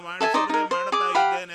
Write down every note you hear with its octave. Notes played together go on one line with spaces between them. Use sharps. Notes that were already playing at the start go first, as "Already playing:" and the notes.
A4 E5 G5 G#5
D#4 C5 D5 D#5
D#4 A#4
C5
G#4 D6
G4 F5 F#5 B5